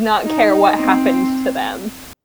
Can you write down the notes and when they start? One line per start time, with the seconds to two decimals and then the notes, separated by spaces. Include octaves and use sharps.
0.24 D#4
0.75 C4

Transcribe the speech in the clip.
not care what happened to them.